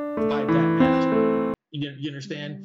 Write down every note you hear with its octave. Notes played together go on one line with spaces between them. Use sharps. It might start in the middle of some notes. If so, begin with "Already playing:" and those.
Already playing: D4
A3
E3
C4
A3